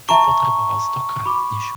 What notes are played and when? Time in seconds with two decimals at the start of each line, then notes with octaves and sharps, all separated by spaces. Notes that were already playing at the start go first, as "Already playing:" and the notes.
0.09 E5 A5 A#5 C#6
1.25 B5 D6